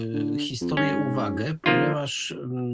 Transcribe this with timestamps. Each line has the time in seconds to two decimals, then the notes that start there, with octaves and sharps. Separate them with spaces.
0.13 D3
0.61 F2
0.77 G2 C#4
0.93 G#2
1.66 D#3 F3 A#3 F4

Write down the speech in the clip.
y, historię uwagę, ponieważ y,